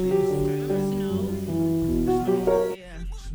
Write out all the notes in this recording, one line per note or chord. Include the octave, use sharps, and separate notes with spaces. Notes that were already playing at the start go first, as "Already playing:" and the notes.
Already playing: F#3
G4
D3
G3
F#2
E3
B2
F#4
F#3 G4
A#4 C#5